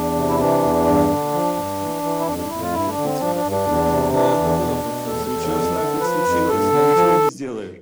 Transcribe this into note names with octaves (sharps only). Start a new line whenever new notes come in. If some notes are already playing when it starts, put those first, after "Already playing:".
Already playing: E2 D4
C3
E4
E3 D4
E2
G2
D3
F3
G2
E3
E3
E4
F2 D4
D4
F2 E4
F4
G2 E4
D4
D3
C4
F3 D4
D4
G2
D4
E2
C3
E3 D4
E2
B2
B2
E2 A4
E2
F2
D3
F3 B4
F2
G2 A4
D3
F3